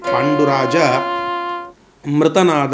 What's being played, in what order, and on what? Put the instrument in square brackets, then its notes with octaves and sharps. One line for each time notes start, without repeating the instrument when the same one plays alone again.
[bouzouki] B3 C#4 [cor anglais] F4